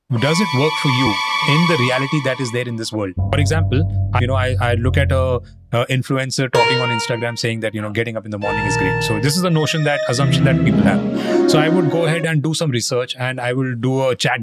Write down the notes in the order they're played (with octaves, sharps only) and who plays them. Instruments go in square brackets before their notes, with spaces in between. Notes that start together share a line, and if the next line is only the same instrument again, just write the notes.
[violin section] A5 B5 C#6 D6
[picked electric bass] F#1 G2
F1
[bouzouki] A#4
[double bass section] A#1 D#3 [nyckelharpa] A#4 A5
[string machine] D#5 A6 A#6
D#2 C3 E3 E5
G3 G#3 A#3 C#4
C#4 D#4 F4 F#4
C#5